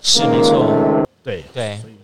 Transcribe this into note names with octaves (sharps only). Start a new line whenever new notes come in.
C#2 C3 D#3 A#3
A3